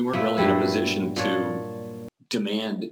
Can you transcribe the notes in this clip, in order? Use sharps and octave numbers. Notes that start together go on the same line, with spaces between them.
A#2 B3 E5
G2 F#3 G3 E4
A#2 D4 C#5 D5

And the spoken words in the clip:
weren't really in a position to demand